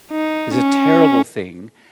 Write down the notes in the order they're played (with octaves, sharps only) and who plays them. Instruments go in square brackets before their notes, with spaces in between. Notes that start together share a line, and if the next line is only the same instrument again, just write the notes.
[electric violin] D#4
C#4